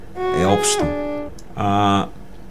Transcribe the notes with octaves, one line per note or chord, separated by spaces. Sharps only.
F#4
G#4
D4